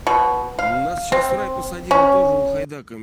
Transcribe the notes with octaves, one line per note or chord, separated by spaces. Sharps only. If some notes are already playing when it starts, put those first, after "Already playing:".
B2
F5
C4
C#4